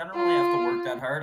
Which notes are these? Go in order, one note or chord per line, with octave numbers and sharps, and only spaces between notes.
F4